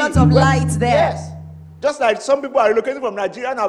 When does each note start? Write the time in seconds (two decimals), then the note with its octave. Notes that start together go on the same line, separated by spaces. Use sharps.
0.15 F2 D#3 B3 D4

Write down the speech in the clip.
a lot of where, light there. Yes. Just like some people are relocating from Nigeria now.